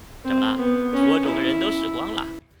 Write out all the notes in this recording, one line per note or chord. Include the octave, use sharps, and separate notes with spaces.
C4
B3
C#4
E4